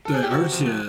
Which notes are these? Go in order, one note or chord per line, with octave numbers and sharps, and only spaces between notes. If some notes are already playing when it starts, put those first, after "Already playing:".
A4
G#4
G4
C3 F#4
F3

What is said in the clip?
对，而且